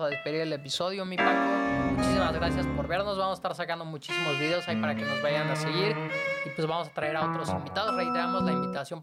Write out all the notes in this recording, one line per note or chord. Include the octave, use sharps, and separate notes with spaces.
E5
G3 A#3 C#4 E4 D5 F5
F1 B1 C3
B3 C4 D#5 G#5
D2 C4 D4 C5
F4
A2
D5
D#3
C#5
E4
E3
F#2
B3 E6
F#3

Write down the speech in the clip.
a despedir el episodio, mi Paco. Muchísimas gracias por vernos. Vamos a estar sacando muchísimos videos ahí para que nos vayan a seguir. Y pues vamos a traer a otros invitados. Reiteramos la invitación